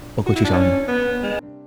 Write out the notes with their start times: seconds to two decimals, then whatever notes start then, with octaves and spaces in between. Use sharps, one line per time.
0.27 F#4
0.35 E4
0.45 D4
0.54 C#4
0.88 B3
1.23 G#3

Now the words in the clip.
我过去找你。